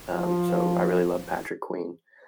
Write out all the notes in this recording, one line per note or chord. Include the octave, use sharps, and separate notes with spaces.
F3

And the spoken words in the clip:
Um, so I really love Patrick Queen.